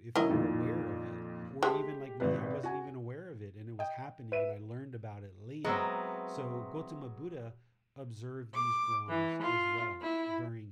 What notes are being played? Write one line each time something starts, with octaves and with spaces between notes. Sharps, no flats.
F#3 C#4 E4 A#4 D#5
F2 A#2 D#3
G#3 A3 G4
G#1 C3 B4
F#4 G#5
D#5 G5
B4 E5 D#7
F#3 G#3 B3 C4 E5 A#5
D6
E3
F4
E4